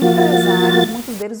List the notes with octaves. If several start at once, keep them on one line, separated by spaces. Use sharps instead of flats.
F3 A#3 F4 F#4 A6